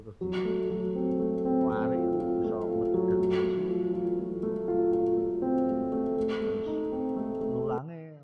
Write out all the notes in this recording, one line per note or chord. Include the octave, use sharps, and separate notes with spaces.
F#3
A3
F#3
C4
A3
C4
C4
F4
F4
A3
F4
F#3
A3
A3
F4
F4
A3
A3
F4
F4
A3
C4
A3
A3
A3
A3
D#4
C4
A3
A3